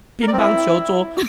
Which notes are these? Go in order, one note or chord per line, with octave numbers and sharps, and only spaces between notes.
A#4
D5
C4
E4